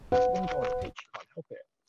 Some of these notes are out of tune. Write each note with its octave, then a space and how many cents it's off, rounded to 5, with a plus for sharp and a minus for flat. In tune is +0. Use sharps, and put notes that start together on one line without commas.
B4 +35 F#5 +0